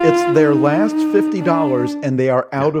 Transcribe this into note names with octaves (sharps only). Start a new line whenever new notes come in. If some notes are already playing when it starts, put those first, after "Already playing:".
Already playing: F4
D#4
D4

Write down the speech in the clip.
It's their last fifty dollars, and they are out yeah.